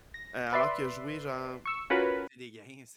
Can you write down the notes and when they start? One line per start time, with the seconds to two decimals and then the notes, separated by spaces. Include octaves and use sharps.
0.14 A#6
0.53 B4 D5 E5 C6
1.65 C#6 E6
1.90 C#4 F4 F#4 A#4 B4 B5